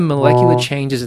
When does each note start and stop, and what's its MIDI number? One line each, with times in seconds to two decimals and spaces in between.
0.18 0.60 47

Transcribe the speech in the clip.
molecular changes